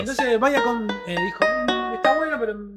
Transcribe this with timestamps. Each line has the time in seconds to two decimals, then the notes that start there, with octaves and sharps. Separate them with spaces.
0.19 A5
0.57 A#4
0.89 B4
1.17 A#5
1.42 D#5
1.68 F#4
2.05 D#5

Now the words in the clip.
entonces Viacom eh, dijo, "Mm, está bueno, pero